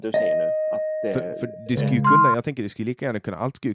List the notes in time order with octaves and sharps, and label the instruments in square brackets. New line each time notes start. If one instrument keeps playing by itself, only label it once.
[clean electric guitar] D#5
C#2
[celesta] C6 F6